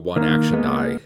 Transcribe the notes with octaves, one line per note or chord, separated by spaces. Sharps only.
D#3 A#3
G#3 B3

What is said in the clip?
one action die